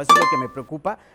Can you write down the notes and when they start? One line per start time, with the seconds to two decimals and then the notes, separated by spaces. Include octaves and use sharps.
0.09 D6
0.15 D5
0.21 C6